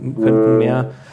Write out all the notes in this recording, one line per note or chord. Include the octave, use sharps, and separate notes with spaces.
A2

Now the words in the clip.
könnten mehr